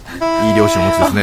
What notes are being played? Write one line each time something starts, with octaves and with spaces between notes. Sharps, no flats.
E4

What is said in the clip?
いい両親をお持ちですね。